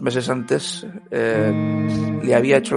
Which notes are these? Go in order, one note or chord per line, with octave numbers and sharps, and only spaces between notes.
F3
A2 D#3
G#3 A#3